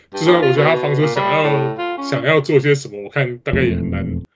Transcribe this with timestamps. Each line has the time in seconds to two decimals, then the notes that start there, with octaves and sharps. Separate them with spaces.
0.13 G2
0.25 D#2
0.42 F4
0.56 B2
1.01 A#2
1.15 G3
1.43 A2
1.78 F4
1.97 C#4
3.53 E1 F2 E3 A3